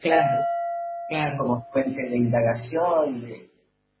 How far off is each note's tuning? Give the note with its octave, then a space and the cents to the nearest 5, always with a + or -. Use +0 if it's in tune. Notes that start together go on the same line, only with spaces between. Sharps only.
F5 -30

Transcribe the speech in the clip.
Claro, claro. Como fuente de indagación, de